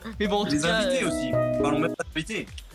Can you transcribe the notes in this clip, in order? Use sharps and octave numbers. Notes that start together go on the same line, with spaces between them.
F#3 D#5
D#4
B3
D#4 E5
B2 D#5
D#4 G#4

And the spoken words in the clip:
Mais bon, en tout Les cas, invités euh, aussi. Parlons même pas d'invités.